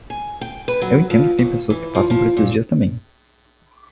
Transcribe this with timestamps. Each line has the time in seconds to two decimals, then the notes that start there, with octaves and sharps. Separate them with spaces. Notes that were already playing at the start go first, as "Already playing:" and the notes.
0.10 G#5
0.41 G5
0.68 B4
0.82 F#3
1.10 F3
1.39 D#2
1.70 E3
1.95 F3
2.10 F3
2.37 A#2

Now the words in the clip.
Eu entendo que tem pessoas que passam por esses dias também.